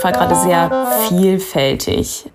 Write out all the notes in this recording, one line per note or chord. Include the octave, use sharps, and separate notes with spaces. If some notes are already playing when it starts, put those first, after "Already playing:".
Already playing: C5
B3 D#5
C4 A5
C4 C6
C4 C5
B3
A3 D#5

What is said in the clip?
Fall gerade sehr vielfältig.